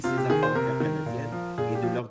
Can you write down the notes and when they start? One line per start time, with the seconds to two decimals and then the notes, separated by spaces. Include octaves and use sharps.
0.04 C3 F4
0.17 G4
0.30 D#3 G#4
0.43 C5
0.55 C3 A#4
0.80 D#3
1.06 A#2
1.32 F3
1.58 A#2 G#4
1.75 G4
1.83 F3